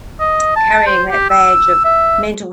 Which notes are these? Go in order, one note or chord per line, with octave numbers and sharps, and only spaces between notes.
D#5
A5
C5
G4
E6
E5